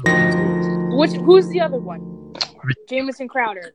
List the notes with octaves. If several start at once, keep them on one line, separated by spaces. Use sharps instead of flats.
D2 D#3 F3 A#6